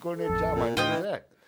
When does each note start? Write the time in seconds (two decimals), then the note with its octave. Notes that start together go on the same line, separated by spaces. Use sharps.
0.14 A4
0.29 A1 F2
0.53 A#2
0.77 D2 A2 F4 D#5 G5 D#6
0.90 E3